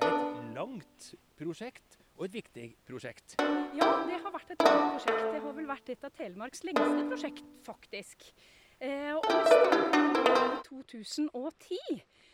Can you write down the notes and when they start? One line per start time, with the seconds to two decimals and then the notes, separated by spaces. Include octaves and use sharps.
0.01 B3 D4
3.39 D4 F#4
3.81 E4 G4
4.60 E4
4.65 D4 F#4
5.08 A3
6.76 B3 D4
9.23 A4
9.30 E4 G4
9.46 E5
9.51 B4 D5
9.64 F#4
9.72 E4 G4
9.93 D4 F#4
10.15 C4 E4
10.26 B3
10.35 C4